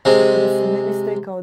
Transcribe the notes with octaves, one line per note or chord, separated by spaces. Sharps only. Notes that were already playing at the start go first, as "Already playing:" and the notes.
C3 G#3